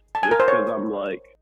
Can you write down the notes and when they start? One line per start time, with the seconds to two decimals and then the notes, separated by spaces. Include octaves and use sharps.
0.15 A5
0.23 G#5
0.31 A#4
0.40 C5
0.48 C#5